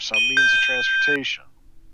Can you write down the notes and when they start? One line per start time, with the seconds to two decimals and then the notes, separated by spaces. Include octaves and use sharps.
0.14 D#7 G7
0.37 G6